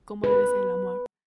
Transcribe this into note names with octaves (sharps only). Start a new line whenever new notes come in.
B4